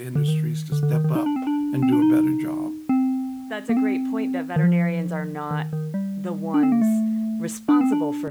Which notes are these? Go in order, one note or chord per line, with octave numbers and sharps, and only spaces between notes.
D3
D#3
D3
D3
D#3
D#3
D#4
D4
C4
D4
C4
D4
D#4
C4
A#3
C4
D#3
F3
D#3
D#3
G3
D4
C4
A#3
A3
D4
C4
D4